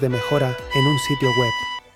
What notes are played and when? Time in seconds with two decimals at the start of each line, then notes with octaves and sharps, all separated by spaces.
0.12 B4
0.71 B5
1.22 B5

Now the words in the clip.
de mejora en un sitio web.